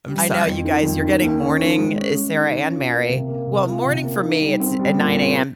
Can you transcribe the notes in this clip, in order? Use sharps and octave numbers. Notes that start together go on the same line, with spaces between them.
G3
G3
F2
D#3
F2
D#3
D#2
C#4
D#3
G#3
C#4
G#3
D#3
C#4
F4
A#3
C3
A#3
C3
F4
C3
A#3
D#4
G3
C4
G3
A#2
C4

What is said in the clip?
I'm sorry. I know you guys. You're getting morning, is Sarah and Mary. Well, morning for me, it's at 9 a.m.